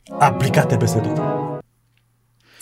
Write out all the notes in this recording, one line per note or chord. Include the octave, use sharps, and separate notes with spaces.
F3 G#3 C#4
F2 F#3
C#3 E3 F#3 G#3 B3
C#3 E3
F#3 A#3
B2 D#3
D3 G#3 B3 E4 G#4
B2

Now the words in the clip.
aplicate peste tot.